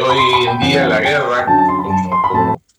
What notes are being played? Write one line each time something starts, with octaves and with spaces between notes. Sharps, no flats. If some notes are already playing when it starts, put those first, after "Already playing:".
B5
C6
B5
G5
F#2 E3 B3 F#5
G5
G5
F#2 D3 F#3 A5
A5
C6
B5
A5
C6
B5
A2 F#3 A3 C4 A5